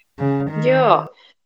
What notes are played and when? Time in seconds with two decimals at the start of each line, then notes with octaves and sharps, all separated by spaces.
0.19 C#3
0.50 D#3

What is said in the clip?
Joo,